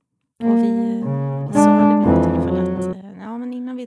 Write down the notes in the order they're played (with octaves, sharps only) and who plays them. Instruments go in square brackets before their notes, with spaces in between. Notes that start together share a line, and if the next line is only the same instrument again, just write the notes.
[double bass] A#3
C#3
G#3 D4
F2 E3
F#3